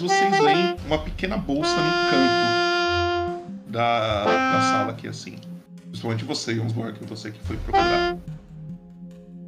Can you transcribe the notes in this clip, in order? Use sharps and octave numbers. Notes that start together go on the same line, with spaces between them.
G4
G4
A4
G4
F4
F4
F3 A3 C4
G4
F4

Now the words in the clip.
vocês veem uma pequena bolsa no canto da, da sala aqui assim. Principalmente você, Jonsborg, você que foi procurar.